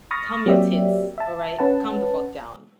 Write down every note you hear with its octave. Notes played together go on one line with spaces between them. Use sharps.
B5 C#6 D#6 F6 A6 A#6
F#3 A#3 C4 G4 D5 E5
E5 A5
C#4 B4 F#5 A5